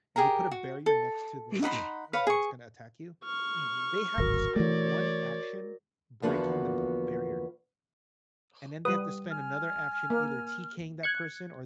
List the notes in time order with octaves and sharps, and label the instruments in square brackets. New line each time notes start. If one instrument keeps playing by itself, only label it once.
[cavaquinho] G4 G#4 A#4 A#5
F#4
A4
D#4 F#5 B5 C6
B4 C#5 F5 F#5
G#4 C#6
[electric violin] C#6 F6
[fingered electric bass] D1 G#1 [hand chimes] F#4 A#4 A#6
[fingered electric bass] E3 A3 [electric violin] C#5 D5
[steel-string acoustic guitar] E2 D3 F3 A#3 B3 F#4
[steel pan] G3 B4 [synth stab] D#6
[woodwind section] G#5 F6
[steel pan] A#3
[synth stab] F#6 G#6 C#7